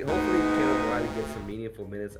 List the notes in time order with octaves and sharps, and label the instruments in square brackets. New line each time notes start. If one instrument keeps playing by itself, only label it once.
[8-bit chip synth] D2 [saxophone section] G#2 B3 D#4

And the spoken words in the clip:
Hopefully, Caleb Wiley gets some meaningful minutes.